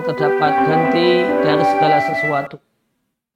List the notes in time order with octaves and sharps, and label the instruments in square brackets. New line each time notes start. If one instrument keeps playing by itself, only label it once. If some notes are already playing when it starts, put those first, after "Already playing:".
Already playing: [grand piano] B3 [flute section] B4
[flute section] G4
[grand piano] C#4 [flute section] G5
[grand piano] C4
[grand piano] B3 [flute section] E5
[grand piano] C4
[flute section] B4
[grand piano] D4 [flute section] G4
[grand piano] C#4
D4
[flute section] G5
E5
E5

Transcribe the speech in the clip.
terdapat ganti dari segala sesuatu.